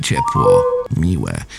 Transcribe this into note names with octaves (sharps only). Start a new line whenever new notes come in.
A#5
D6
C6
B4